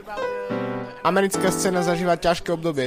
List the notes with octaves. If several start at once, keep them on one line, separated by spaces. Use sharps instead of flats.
C5
B4
B2 G3 C4
G2 E3 B3 A4
G4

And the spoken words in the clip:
Americká scéna zažíva ťažké obdobie.